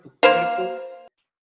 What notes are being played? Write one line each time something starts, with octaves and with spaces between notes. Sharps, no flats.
A#3 C5 F5